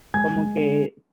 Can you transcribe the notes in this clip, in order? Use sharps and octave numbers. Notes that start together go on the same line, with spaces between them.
G#3 G#5 G#6
G#3
D3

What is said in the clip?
como que